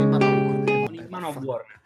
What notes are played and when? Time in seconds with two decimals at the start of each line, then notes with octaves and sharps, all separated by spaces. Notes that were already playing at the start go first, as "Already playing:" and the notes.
Already playing: C#3 G#3
0.21 G4
0.68 G#4